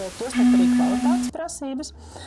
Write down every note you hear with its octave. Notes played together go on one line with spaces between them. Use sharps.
B3